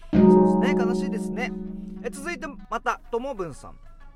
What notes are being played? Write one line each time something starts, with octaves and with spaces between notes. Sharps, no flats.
F#3 G#3 D#4